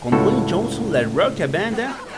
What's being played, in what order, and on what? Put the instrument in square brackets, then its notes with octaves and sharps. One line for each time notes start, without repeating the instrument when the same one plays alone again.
[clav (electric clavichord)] C#2 A2 F#4 A4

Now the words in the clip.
Con Dwayne Johnson, La Roca Banda.